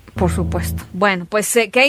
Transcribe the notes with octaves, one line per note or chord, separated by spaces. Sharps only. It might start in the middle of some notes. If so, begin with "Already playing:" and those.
E2 A2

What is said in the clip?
Por supuesto. Bueno, pues eh,